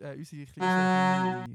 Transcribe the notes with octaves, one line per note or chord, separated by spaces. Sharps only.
F#3